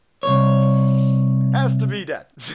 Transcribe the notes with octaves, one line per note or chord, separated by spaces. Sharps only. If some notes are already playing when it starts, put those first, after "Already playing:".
C2 C#5